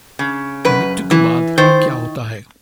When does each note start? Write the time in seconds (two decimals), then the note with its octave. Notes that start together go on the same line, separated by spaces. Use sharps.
0.19 C#3
0.65 F#2 B4
1.11 E3
1.58 D#3 C5